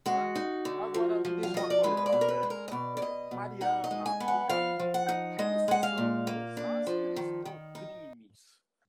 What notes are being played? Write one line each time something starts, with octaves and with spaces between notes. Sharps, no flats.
G#3 F#4
D#4
D3
F3
F3
F5
F3 D#5
D5
G#3 B4
B4
D5
B2
A#4
B4
G#3
A#4
D#5
B2 D5
D5
B2 D#5
B2
D#4 F#5
D#5
G#3
G#5
B3
F#5
F3 F5
F3
F#5
D#4
G#3 D#5
G#3 F#5
F5
A#2
A#3
D4
F3
D#3
D#3
D#4